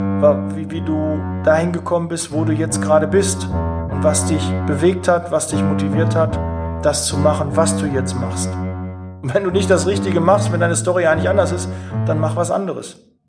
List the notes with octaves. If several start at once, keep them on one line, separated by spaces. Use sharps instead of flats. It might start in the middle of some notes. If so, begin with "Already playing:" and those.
Already playing: G2
F#2
A2
G2
F#2
E2
F#2
G2
A2
E2
F#2
G2
F#2
F#2
G2
A2
F#2
A2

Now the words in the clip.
wie, wie du dahin gekommen bist, wo du jetzt gerade bist und was dich bewegt hat, was dich motiviert hat, das zu machen, was du jetzt machst. Wenn du nicht das Richtige machst, wenn deine Story eigentlich anders ist, dann mach was anderes.